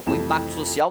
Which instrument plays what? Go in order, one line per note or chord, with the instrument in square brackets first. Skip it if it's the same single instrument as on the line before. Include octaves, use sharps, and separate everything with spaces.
[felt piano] C2 F2 E3 A3 E7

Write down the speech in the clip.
com o impacto social